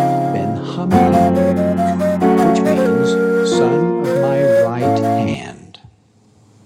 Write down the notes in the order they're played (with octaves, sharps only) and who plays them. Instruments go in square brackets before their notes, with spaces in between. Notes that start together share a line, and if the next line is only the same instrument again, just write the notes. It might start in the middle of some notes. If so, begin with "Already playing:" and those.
Already playing: [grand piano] C#3 F3 C4 D#4 [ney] F5
[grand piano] F#2 F3 A3 C4 [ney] F#5
[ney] F5
C#5
D#5
F5
D#5
[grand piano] F#3 A3 C#4 F#4 [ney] F#5
[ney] F#5
F5
D#5
C5
A#4
[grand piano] F3 A#3 F4
[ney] C5
C#5
[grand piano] A2 A3 C#4 A4 C#5 [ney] F5
[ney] F5